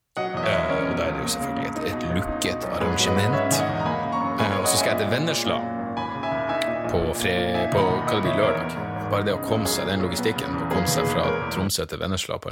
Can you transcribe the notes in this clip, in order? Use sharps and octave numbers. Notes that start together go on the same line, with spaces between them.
F#3 D#5 F#5
E2 D#5
C#5 E5
E1
C#4 A#4 C#5
B2
C#2
A#3
C#3
C#2
D#4
B2
C#2
D#4
B2
B1
G#2 G#4 B4
F#3
B4 D#5
G#2
C#4 C#5 E5
D#3 G#5
D#5 F#5
E2
A#5
A#3 G#5 B5
C#3
A#5 C#6
F#2
G#3 G#5 B5
A#4 C#5
F#2
D#5 F#5
F#1 E5 G#5
A#2
G#3
A#2
A#3
F#2
G#1
D#2 G#5 B5
C#3
E5 G#5
D#2
D#4 E5 G#5
A#2
A#1
A#2
A#3
A#2
D#4 E5 G#5
D#3
B5
F#5 A#5
D#2
E4 D#5 F#5
D#3 C#5 E5
E2 A#4 C#5
B3
G#2
G#1
D#4
C#3
C#2
B1 G#4
A#2
B1
B3
C#3
E2
A#3 G#4 B4
D#3
G#4 B4
E2
G#3 A#4 C#5
E2